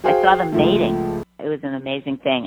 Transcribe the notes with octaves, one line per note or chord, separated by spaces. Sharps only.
F#4 G#4 C5 F5 G5
C#2 F3 A3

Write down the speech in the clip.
I saw them mating. It was an amazing thing.